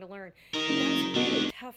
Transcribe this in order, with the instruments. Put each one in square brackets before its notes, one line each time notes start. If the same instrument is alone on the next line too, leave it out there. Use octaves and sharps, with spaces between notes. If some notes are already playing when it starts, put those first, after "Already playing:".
[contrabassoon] D#3 [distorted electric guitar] A#4 D#5
[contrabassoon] F#1
[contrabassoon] B2 [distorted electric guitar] A3 D4
[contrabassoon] F1